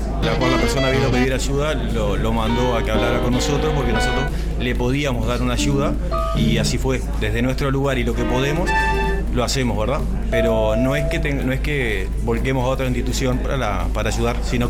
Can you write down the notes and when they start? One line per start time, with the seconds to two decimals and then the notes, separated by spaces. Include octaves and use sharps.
0.23 D#3
0.41 E4
0.59 A#3
0.77 E5
0.93 A#2
1.13 B3
2.47 G4 A#5
2.94 A#3 D#4 G4 C5
3.33 B3 D4 A#4 C5
3.92 A3 B4 F#5
5.58 G#3 D4
6.12 E5 D6 D#6
6.35 D3 G#3
8.14 F3 D#4
8.64 G4 A5
10.33 E5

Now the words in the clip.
la cual la persona había ido a pedir ayuda, lo, mandó a que hablara con nosotros porque nosotros le podíamos dar una ayuda y así fue. Desde nuestro lugar y lo que podemos, lo hacemos, ¿verdad? Pero no es que, no es que volquemos a otra institución para, para ayudar, sino